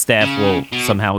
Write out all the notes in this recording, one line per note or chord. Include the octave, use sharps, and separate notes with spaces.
C#3
B2